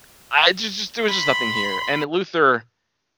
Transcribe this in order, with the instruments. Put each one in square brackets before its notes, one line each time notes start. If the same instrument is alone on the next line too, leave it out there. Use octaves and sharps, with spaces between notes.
[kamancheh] B5 C6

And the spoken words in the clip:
I just, just there was just nothing here, and Luther